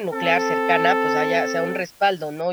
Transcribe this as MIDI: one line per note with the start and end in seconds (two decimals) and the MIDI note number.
0.13 1.78 60
0.13 1.78 69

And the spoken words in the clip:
nuclear cercana, pues haya, sea un respaldo, ¿no?